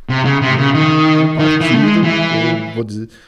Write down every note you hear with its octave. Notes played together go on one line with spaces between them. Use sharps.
C3
C#3
C3
C#3
D#3
D#3
E3
A3
G#3
E3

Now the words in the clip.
um, um, partido, ou vou dizer,